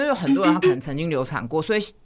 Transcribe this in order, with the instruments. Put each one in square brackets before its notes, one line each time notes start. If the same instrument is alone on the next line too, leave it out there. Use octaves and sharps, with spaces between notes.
[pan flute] C#4
D#4
F#4